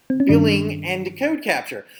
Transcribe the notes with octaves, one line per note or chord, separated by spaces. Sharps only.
C4
C#4
G2 D#3 G3 D4